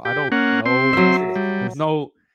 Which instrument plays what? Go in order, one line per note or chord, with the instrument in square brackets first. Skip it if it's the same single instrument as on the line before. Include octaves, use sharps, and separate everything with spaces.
[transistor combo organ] G4
A#3 C#4 F#5
C4 C6
[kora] F#3 E5
[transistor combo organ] G3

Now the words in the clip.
I don't know. That's ridiculous. There's no,